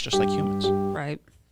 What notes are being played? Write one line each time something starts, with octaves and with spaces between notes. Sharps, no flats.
G2 G4
G2
G2 G4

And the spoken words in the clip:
just like humans. Right.